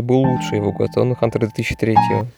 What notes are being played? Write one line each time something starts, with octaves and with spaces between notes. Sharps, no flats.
E3 G#3 B3 D4 G5 A5
A#2 F#3 A#3 D4 G#5 A#5